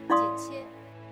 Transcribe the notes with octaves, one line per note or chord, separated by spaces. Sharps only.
E4 D5 F5 C6 D#6